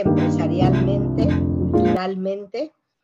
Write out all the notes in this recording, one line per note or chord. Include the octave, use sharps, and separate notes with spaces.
G2 D#3 A#3 D#4 G4
C2 C3 F3 G#3 D4
F1 F2 D3
A#2 G#3 D4 F4 G#4